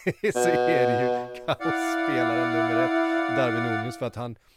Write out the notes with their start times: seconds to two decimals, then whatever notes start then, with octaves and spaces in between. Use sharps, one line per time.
0.36 B2
1.60 E4 D5 F5 F#5